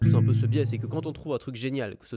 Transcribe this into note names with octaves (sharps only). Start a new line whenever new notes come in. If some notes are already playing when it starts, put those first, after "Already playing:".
A2 C3 E3